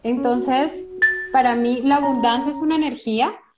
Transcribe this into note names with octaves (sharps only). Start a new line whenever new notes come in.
C#4 C#5
F#4
A6
C#4 A#5